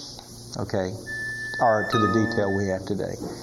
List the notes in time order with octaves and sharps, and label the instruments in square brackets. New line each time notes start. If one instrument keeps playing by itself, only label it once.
[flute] A6
[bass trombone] A#2 [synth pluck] D#6